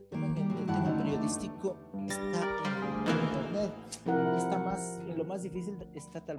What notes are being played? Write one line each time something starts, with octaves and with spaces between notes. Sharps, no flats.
D#3 A#3
G3
A2 F#3
G2 D#3 F#3 E4 F#5 A5
D3 A3 C#4 D#4
A3 D4
G2
G3 A6 A#6
A#4 D5
G3 C5 F5
D2 G#4
D#3 E3 A#3
C3 F3 E4 A#4 F#5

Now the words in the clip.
tema, en el, tema periodístico, está en, en Internet está más, en lo más difícil está tal